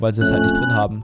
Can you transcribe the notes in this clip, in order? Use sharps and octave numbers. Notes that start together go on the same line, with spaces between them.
F2 A3 C#4 F#6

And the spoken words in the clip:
weil sie das halt nicht drin haben.